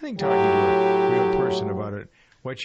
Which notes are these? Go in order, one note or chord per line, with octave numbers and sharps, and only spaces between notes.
A2 F#3 G4